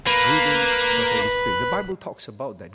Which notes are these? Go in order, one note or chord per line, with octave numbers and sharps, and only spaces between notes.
A#3 B4